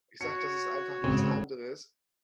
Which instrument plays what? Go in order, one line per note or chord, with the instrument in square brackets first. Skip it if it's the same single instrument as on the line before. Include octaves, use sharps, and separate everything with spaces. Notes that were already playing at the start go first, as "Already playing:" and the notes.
[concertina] F#4 C#5 [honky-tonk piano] C#7
[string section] G#1 [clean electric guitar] C#3 [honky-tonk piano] C4